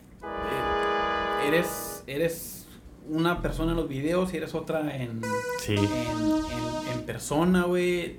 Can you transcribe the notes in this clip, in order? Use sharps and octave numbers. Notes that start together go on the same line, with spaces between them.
G#3 E4 G#4 A#4 B4 D5
E1
B4
D#4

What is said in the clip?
eh, eres, eres una persona en los videos y eres otra en, Sí. en, en, en persona, güey.